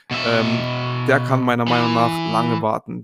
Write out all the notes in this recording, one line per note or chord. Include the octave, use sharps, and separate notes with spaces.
B2 E5
E3